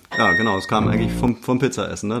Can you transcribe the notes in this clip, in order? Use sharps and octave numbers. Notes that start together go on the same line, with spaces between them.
A#6
A#1